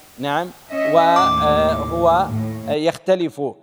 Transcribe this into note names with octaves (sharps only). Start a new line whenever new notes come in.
C#4 D#5 E5
D#2 A2 D6
A2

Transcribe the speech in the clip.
نعم. وهو يختلف